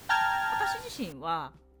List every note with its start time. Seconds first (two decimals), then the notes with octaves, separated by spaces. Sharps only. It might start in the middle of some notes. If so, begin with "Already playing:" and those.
0.09 G5 A5 A#5 F6 G#6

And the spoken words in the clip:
私自身は